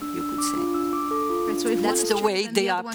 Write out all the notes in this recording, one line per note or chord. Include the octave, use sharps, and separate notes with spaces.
D4 E6
D4 E6
D4 D6
F4
D4 E6
D4 D6
A4 D6
F4
D4
F4
A4
A4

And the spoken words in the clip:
You could say. Right, so if one That's is the true, way they the are other one cannot